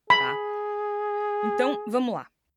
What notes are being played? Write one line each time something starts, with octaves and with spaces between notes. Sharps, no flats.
G#4 B5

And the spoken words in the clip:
tá? Então, vamos lá.